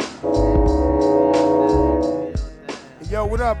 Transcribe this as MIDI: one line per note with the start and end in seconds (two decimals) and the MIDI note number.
0.23 2.32 40
0.23 2.32 49
0.23 2.32 63